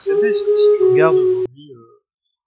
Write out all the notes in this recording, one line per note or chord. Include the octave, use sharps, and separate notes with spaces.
G4
G#4
G#4
F#4
F#4